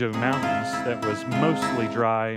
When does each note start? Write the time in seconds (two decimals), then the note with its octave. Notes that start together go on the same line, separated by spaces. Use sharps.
0.13 C3 G#3 G#4
0.33 E4
0.43 F4
0.73 E4
1.02 E4
1.31 C3 G#3 F4
1.62 E4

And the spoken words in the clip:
of mountains that was mostly dry,